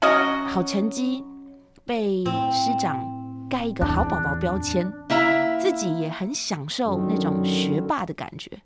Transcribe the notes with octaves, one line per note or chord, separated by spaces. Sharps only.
F#3 C#4 F#4 D#5
A2 C4
E2 D4
A#3 E4 E5 A#5
F#2 D3 D#3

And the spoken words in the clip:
好成绩，被师长盖一个好宝宝标签，自己也很享受那种学霸的感觉，